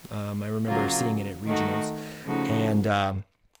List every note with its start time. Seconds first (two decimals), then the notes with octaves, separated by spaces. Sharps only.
0.67 C#3 F#3 A#3 F4
1.46 D#3 A3 D#4 F#4
2.25 C#3 F3 A3 D#4 F#4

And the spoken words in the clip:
Um, I remember seeing it at regionals and uh,